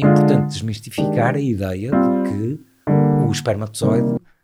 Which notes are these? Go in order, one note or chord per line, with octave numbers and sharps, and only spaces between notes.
D3 G#3 D4 F4
D#3 G#3 D4 G4
G3 C4 F4
D3 G3 A#3
C3 G3 A#3 D#4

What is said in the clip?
importante desmistificar a ideia de que o espermatozoide